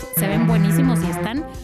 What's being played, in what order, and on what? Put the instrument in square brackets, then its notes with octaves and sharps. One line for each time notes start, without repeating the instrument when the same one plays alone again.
[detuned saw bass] E3
D#3
E3
F3